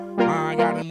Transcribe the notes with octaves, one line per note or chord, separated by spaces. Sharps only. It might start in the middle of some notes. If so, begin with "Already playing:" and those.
Already playing: G3 F4
G3 A#3 F4 A#4
G3 A#3 F4 A#4